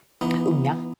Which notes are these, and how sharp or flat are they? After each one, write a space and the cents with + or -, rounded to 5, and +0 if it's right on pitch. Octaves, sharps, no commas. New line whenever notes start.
E3 +30 B3 +0 D#4 +0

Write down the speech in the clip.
unga.